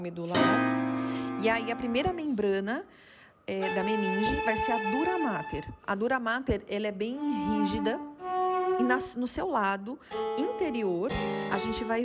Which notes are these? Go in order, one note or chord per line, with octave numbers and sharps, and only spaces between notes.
A#2 C4 D#4 E4 D#5
A4 A5
D4
F#4
A3 G#4
D#2 D#3 G3 G#3 C#4 C6
F#4 A4 C#6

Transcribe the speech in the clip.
medular. E aí, a primeira membrana é, da meninge vai ser a dura mater. A dura mater, ela é bem rígida. E na, no seu lado interior, a gente vai